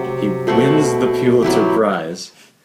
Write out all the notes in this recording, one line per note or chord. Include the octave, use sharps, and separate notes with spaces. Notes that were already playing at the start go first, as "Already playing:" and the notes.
Already playing: C3 F#3
B2 A3 C4 F#4
F#3 B3 E4 G4